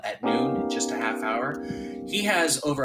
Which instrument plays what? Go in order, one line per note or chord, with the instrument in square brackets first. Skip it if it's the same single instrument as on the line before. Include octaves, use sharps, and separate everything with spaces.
[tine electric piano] B3 C#4 D#4 G4 A#4 F5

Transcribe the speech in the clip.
at noon in just a half hour. He has over